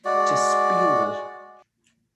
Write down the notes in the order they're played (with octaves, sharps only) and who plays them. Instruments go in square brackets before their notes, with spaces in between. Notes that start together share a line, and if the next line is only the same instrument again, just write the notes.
[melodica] G#3 F#4 D5